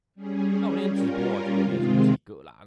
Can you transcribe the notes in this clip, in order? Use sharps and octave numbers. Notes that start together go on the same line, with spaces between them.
G3 C#4 G#4
G3 C#4 F4 A#4
C3 D#3 G#3 C4 F4